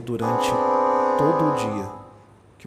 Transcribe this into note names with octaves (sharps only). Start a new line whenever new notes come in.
B3 C4 D4 G#4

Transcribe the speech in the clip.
durante todo o dia, que